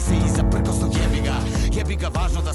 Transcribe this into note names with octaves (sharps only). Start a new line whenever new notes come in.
F#2 A2